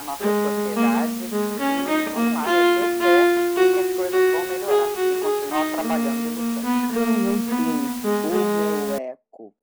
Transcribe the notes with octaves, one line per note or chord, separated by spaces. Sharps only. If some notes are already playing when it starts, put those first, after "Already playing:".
G#3
A#3
G#3
C#4
D#4
A#3
F4
F4
F#4
F#4
G#4
F#4
G#4
D#4
A#3
A#3
B3
A#3
B3
G#3
G#3